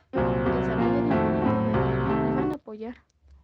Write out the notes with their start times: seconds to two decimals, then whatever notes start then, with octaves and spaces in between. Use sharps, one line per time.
0.13 C2 A#2 F#3 C4
0.46 C2 C3 F#3
0.78 A#2 F3 A#3 F4
1.10 F2 D#3 A3 C4 F#4
1.42 A2 F#3 C4 F#4
1.74 C2 C3 F#3
2.06 C3 D#3 A3
2.38 F#4